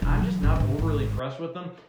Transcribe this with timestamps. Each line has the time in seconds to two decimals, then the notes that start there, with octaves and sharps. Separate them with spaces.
0.02 E1
0.19 E3 F#3
0.43 G#1 C#4
0.56 G#2 D3
0.79 G#1